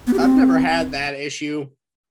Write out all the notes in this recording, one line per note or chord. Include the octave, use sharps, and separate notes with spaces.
B3
G4
C4